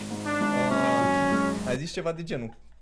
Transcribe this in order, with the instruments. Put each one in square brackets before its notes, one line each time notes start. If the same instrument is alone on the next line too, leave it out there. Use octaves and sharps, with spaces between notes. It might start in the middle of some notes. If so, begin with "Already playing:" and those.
Already playing: [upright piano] G#1
G#2
[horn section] D4
[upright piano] G#1
[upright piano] F#1 [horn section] C#4
[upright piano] F#2
G#3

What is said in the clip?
Uh, a zis ceva de genul.